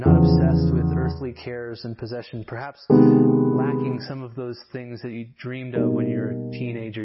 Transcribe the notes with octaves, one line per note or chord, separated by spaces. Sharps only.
E2 C#3 F3
C3 D#3 G#3 B3
B2 G3 A#3 D#4